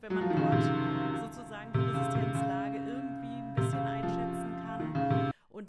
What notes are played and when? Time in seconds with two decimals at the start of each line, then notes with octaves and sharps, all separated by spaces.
0.10 F#3
0.21 F3
0.30 D#3
0.37 C#3
0.52 C3
1.74 C3
1.94 C#3
2.15 C3
2.35 C#3
3.57 C3
3.73 C#3
4.03 F3
4.80 D#3
4.95 C#3
5.10 C3